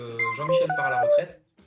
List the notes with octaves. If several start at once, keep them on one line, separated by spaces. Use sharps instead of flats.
C6
C5
F#5
D5